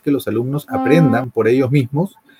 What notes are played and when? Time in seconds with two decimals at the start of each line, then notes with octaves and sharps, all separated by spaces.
0.71 C4